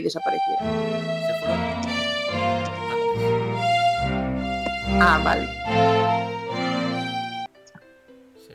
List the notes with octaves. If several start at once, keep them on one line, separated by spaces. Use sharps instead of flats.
G5
E2 E3 A3 E5
F2 E3 A#3 E4
D5
G2 E3 A#3 F4 C5
A#4
A#1 A#2 G3 A#4
F5
C2 C3 G3
F5
C2 A#2 G3
A2 F3 C4 F4 A4
A#4
A#2 F3 C4 D5
G5